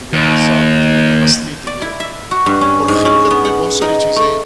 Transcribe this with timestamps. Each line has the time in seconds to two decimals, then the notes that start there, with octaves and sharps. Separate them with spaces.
0.13 D#2
1.67 D5
1.82 E4
2.00 E5
2.31 F#4
2.46 G2
2.61 C#4
2.88 G#2
3.05 C#4
3.31 B3
3.45 F#5
3.82 D#4
4.16 A3